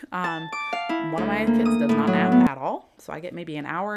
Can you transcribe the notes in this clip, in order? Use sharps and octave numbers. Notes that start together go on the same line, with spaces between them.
A5
D6
F5
E4
D2
A#3
D#6
A2
F#3
B3